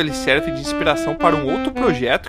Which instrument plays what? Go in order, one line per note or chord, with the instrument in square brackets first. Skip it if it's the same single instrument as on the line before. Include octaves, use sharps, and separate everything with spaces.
[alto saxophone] C4
E4
D4
E4
D4
C4
B3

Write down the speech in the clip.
ele serve de inspiração para um outro projeto